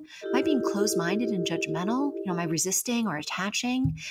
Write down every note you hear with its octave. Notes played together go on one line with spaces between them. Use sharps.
E4 F4 G4 A4 D#5